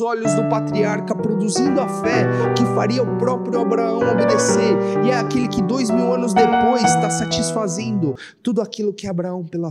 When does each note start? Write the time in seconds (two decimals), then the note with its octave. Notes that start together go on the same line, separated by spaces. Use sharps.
0.24 D3 E5
0.72 F#3 E5
1.19 E3 A#4
1.56 F#4
1.66 G3 G4
2.04 E4
2.13 B2 F#4
2.40 A#4
2.44 G4
2.60 G3
3.07 F#3 F#4
3.54 C#4 G4
4.01 A#2 B4
4.18 D5
4.28 C#5
4.38 B4
4.48 G3 A#4
4.95 D3 G4
5.27 G4
5.43 G3
5.58 F#4
5.89 F#3 E5
6.36 A#3 F#5
6.53 F#5
6.84 E3 F#5
7.31 B3 E5
7.78 B2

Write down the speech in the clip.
olhos do patriarca produzindo a fé que faria o próprio Abraão obedecer. E é aquele que dois mil anos depois está satisfazendo tudo aquilo que Abraão pela